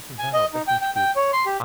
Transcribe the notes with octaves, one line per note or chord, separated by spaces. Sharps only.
G#5
D#5
D#4
G5
G5
G5
C#5
C6
G4